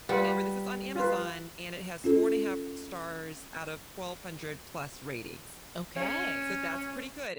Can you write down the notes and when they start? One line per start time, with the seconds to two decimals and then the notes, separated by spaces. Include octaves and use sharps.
0.09 G3 F4 B4 F#5
0.96 F4 B4
2.04 C#4 F4 A4
5.96 C#4